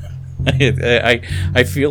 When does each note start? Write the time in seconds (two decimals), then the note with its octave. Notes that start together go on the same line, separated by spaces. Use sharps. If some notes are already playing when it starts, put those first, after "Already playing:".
Already playing: F2 C3
0.39 F2 C3
1.30 F#2 D3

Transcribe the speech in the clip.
I, I feel